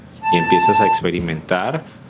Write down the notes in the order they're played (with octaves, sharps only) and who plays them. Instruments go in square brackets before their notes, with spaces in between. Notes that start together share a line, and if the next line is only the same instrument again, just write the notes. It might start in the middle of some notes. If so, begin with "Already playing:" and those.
[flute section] A5